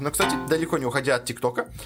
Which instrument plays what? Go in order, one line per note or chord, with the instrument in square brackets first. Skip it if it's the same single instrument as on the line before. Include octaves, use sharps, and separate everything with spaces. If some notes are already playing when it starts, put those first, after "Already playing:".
[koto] C3 F3 F4 A#4 F#5 A5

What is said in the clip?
Но, кстати, далеко не уходя от TikTok а,